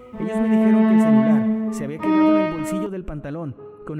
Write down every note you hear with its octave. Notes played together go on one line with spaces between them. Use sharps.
A3
D#4